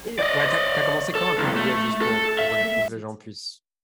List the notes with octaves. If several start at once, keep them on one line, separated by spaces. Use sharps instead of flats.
D5 D#5
A4
B1 E2
A3
A4
E5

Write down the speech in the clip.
Ouais, tu as, commencé quand à publier, juste pour, pour, que les gens puissent?